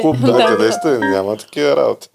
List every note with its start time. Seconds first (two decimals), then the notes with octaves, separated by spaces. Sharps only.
0.12 B2
0.30 F4 F#4 E5 B5
0.43 A#4 B4 D6 D#6 G6 G#6
0.74 F5
1.02 C#4 A#5 G6 G#6 A#6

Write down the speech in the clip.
клуб. Да, да, къде сте? Няма такива работи.